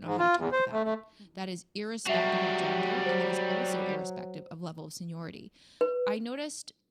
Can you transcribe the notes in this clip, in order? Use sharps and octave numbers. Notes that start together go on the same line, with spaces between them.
G#2
F4
E2
C5
A3
A3
F#3 G3 F#4 E5 C7 F7
C5
B4